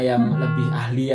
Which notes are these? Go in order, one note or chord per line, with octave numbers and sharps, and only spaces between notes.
A#3
G#3
D#3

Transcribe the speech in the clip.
yang lebih ahli